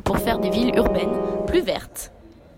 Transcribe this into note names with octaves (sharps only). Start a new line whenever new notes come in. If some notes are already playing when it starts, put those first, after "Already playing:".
E3 F#3 G#3 G4 D#5